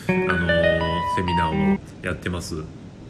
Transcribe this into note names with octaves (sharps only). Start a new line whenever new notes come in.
F#3
F#6
D5
D#5
B5
A#5
G3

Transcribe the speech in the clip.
あのー、セミナーをやってます。